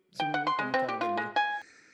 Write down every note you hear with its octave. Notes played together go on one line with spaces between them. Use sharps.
G5
F#5
C6
G#3
C4
G4
F4
G#3
G#5